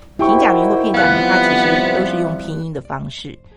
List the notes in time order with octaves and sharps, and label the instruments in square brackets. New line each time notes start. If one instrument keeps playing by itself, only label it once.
[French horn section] D#3 F#4 C5 [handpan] E4 [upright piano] G4 G5 C#6
[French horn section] C3 F3 G3 [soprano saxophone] B3 [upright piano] F5 F#6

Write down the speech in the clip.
平假名或片假名，它其实都是用拼音的方式，